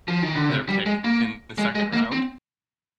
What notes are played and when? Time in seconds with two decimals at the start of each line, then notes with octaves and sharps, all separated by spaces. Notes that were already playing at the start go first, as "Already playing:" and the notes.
0.08 F3
0.23 D#3
0.36 D3
0.49 C3
0.69 G3
0.86 G#3
1.04 A#3
1.58 G#3
1.75 G#3
1.93 A#3
2.12 C4